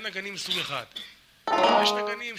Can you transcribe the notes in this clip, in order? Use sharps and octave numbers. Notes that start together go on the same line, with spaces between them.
A4
F4
F#3
A#3
G#3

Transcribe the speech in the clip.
נגנים סוג אחד. יש נגנים